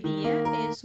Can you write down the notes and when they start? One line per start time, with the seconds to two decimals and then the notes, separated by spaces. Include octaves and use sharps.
0.04 D#3
0.24 A#3
0.45 A#4